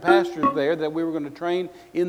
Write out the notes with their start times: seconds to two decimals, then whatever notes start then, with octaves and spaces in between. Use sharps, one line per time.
0.08 F4
0.43 C#4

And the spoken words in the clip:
pastors there that we were going to train in